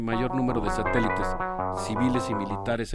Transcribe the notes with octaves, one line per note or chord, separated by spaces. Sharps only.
F#3
F#3
E2
F#3
F#2 C5
B4
F#2
B4
F#3
F#3
F#2
G3
F#2 B4
C4
G2 B4
G2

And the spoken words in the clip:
mayor número de satélites civiles y militares